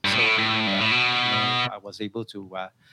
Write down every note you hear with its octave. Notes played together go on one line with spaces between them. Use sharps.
G2
A2
B2
A2
A2
G2
A2
B2